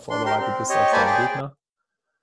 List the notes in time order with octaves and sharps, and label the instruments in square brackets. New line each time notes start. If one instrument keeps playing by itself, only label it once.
[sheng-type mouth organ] D4 C6
G4 A#4 C6
C4
G4 C#5 D#5
A#3 C5 D5 G#5 A5 B5
G#4 D5 G5